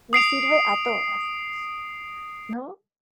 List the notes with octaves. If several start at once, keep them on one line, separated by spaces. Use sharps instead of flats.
D#6 C7 D7 F7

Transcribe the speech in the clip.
nos sirve a todas, ¿no?